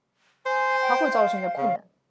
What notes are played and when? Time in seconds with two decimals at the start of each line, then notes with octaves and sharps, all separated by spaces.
0.46 C5 G#5
0.81 G5
1.13 F5
1.58 C#3 F5